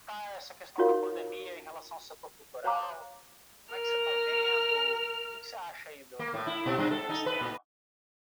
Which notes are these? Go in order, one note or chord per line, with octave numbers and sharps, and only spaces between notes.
D#4 F4 F#4 A#4 C#5 F5
C5 C#5 F5 A#5 D6
A#4 F6
A#3
A2
E4
B2
G2
A4
D#4
B4
A#2